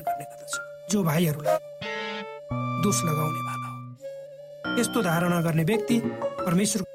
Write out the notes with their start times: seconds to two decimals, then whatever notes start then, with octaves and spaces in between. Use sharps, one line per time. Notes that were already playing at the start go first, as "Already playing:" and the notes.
0.07 F5
0.53 F6
1.45 C5 D#5 F5
1.82 G#3 A4
2.51 B2 D6
4.65 B1 F6
5.73 G#4
5.89 C#3
6.04 A#2
6.22 C#5
6.39 E6